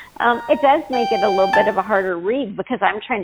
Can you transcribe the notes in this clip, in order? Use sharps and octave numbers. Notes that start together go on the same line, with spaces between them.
A#5
G5
A5
G4